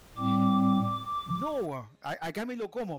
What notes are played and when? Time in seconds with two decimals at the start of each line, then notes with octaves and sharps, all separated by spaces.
0.17 A2 G3 C4 D6